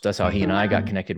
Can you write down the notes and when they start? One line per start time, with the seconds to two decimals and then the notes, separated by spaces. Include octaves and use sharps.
0.23 E2 G#2 G#3 C5 C#7 D#7
0.41 D3 D#4 F4 A4 G#5
0.56 E5 A5 D#6 F#6 G6 A6
0.71 G2 G3 A3 A#3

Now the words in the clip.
That's how he and I got connected.